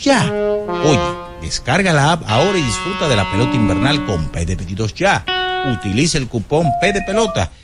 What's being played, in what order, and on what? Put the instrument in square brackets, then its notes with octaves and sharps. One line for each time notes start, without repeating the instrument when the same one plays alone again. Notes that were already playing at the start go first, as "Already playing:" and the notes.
[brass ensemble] G#3
F3
[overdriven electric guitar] F#3
[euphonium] D4
[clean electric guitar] F#4
[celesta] F5
A#6
D#7
E5
D6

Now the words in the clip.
ya. Oye, descarga la app ahora y disfruta de la pelota invernal con P de pedidos ya. Utiliza el cupón P de pelota